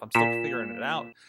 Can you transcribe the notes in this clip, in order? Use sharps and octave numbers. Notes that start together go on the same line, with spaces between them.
A#2 B6 E7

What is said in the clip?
I'm still figuring it out.